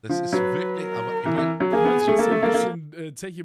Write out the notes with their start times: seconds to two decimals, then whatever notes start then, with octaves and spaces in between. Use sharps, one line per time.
0.09 F3
0.33 F#3 B4
0.79 A#4
1.26 E3
1.37 E3
1.60 F#3
1.72 A#3 G#4
1.85 B3
2.07 A3
2.18 A#3 A4
2.31 A3
2.43 A#3
2.54 A#3